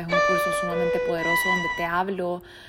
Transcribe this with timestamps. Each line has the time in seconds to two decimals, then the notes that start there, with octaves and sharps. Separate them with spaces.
0.11 D5
0.71 B4
1.20 B5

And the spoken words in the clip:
Es un curso sumamente poderoso donde te hablo